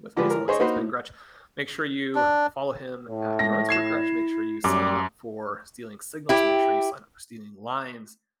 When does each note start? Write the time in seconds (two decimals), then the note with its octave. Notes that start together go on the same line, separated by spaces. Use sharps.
0.17 D3 F3 G#3 D4 G4 B4
0.31 E3 A#4
0.48 G#4 C5 C#5 D#5
0.59 A#3 D#4 F#4 B4 C5
0.76 A2
2.15 D4
3.09 A2
3.39 G#3 A#6
3.69 E4 G#6 C7 E7
4.64 F#2 G3 D6
6.29 E4 G4